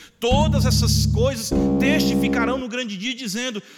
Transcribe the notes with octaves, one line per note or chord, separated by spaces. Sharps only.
D2 G#2
C#2 C#3 G3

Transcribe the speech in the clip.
todas essas coisas testificarão no grande dia, dizendo: